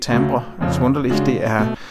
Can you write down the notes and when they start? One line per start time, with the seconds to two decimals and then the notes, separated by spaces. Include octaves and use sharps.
0.11 D2 C#3 F#3 A3
0.61 F1 F2 C#3 F3
1.10 C#3 G#3 D4 F#4
1.59 B2 A3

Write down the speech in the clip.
timbre hos Wunderlich, det er,